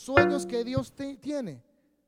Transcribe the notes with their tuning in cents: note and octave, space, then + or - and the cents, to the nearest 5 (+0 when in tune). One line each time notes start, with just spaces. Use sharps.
F#3 +30 F4 +0 B4 +0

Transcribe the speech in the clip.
sueños que Dios tiene